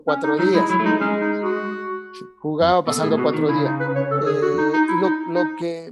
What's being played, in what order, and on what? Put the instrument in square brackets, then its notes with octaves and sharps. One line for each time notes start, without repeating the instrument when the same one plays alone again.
[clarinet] C#4
D#4
[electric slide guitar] F#3 [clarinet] D#4
[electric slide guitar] G#3 [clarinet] E4
[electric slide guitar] F#3 [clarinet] E4
[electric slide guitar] A3
[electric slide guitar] G#3 [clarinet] D#4
[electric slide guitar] G#3 [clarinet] C#4
[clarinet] D#4
F#4
[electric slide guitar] B2 [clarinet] A4
[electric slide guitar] A2 [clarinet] G#4
[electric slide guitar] B2 [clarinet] F#4
[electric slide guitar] D#3
[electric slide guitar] C#3 [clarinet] E4
[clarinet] D#4
B4
C#5
A4
G#4
F#4
D#4
D#4
E4
D#4
D#4